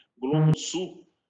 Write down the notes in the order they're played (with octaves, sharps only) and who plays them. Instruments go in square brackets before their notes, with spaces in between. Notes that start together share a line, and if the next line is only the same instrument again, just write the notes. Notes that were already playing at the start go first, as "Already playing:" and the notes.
[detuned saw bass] D#3